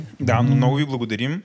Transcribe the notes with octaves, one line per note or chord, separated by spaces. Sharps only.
G#2
A#2
C#3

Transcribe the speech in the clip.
Да, но много ви благодарим.